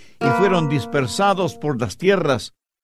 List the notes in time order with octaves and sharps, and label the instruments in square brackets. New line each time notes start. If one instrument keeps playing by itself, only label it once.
[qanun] A#3 A#4 B4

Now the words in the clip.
y fueron dispersados por las tierras.